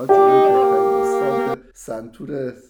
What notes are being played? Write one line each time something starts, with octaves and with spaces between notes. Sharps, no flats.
D4 G4
D#4
D4
C4
A#3